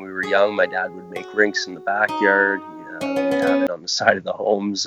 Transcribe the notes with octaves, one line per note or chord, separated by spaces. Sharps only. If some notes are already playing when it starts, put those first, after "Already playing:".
G#4
F#4
D#4
C#4
B3
B3
B3 C#4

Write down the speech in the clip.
we were young. My dad would make rinks in the backyard. Uh, we'd have it on the side of the homes.